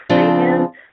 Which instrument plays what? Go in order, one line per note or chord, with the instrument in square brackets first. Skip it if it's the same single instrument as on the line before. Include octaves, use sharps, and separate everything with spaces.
[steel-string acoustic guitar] C#3 F3 C4 D4